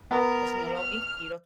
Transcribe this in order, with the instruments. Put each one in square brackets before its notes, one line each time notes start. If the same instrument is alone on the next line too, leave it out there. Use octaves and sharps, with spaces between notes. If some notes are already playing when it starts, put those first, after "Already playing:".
[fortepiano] B3 [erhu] A#4
[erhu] F6